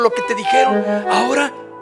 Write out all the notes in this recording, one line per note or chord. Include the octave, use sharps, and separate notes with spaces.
B4
G5
G#3
G#3
F#4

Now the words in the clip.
lo que te dijeron. Ahora,